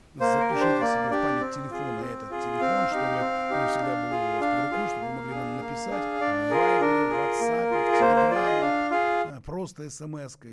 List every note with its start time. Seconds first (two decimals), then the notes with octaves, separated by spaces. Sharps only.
0.20 A#3 C5
0.40 A#4
0.50 D4 G4
0.61 C5
0.81 A#3 D5
1.10 D4 G4 D5
1.40 C4
1.70 F4 G#4
2.00 C4
2.30 F4 G#4
2.60 C4 F5
2.91 D#4 G4
3.20 C4
3.50 D#4 G4
3.81 D4
4.10 F4 G#4
4.40 D4 F5
4.71 F4 G#4
5.01 A#3
5.30 D4 G#4
5.61 A#3
5.91 D4 G#4
6.21 D4 D5
6.50 F4 G#4 A#4
6.81 D4 A#4
7.10 F4 G#4
7.41 A#3
7.71 F4 G#4
7.92 A#4
8.01 A#3 C5
8.16 C5
8.31 F4 G#4 D5
8.46 D#5
8.61 D4 F5
8.91 F4 G#4 F5